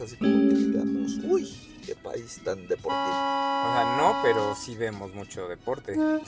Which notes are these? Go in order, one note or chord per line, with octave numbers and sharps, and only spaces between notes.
G#3 A3 C#4 G4
C#4 B5
D#4